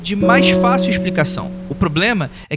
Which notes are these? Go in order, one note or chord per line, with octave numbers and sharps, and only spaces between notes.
F#3 E4 C#5